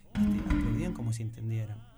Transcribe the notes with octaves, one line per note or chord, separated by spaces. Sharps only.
G#3
D#4
F#3
D4
A3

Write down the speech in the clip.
este, aplaudían como si entendieran.